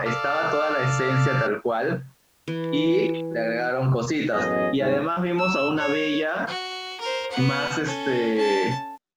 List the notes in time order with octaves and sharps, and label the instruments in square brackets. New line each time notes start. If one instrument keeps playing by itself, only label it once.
[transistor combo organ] A4 D5 F5
[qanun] E3
[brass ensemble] A1 F#2 F#3 B3 G#4 D#5
D#2 G#2 G3 C4 C#4
[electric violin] E6
C#5
[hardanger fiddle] F#4
A#4 C5
B3 F#5
C#4 A4
C#4 A5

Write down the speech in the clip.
Estaba toda la esencia tal cual y le agregaron cositas. Y además vimos a una bella más, este,